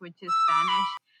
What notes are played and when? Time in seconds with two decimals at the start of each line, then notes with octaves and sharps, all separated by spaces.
0.28 E6
0.48 D6
0.68 B5